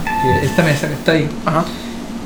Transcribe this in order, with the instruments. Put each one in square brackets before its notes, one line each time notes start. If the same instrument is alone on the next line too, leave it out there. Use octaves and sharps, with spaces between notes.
[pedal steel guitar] A5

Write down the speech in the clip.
que esta mesa que está ahí, Ajá.